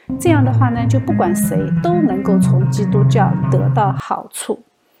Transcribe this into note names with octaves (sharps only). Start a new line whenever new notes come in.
C4
A2
A2
C4
A2
C4
G#3
G#3
E3
E3
E3
G#3
C4
F#3
C3
D#3
F#3
C3
F#3
D#3
C3
C#3
C#3